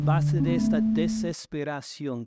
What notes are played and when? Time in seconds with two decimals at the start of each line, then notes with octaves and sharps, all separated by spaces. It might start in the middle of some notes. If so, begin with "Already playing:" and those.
Already playing: D3
0.40 C#4
0.47 B3
0.58 A3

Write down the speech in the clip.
base de esta desesperación,